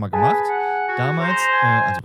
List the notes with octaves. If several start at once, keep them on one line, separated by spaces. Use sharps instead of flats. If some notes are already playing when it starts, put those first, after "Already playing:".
G#4 B4 G#5 A5
F#5
F#4
C5 A#5
G#5